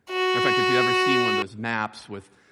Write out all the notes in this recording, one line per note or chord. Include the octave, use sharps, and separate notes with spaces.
F#4